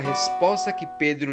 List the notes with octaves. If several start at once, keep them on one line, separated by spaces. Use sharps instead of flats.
B3 F#4 B4 D5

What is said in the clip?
resposta que Pedro